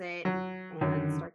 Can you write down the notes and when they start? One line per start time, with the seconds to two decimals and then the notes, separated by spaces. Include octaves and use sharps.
0.25 F#3
0.81 F#2 D3 D#3